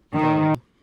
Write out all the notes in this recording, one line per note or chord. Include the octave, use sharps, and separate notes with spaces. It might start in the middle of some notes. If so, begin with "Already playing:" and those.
D#3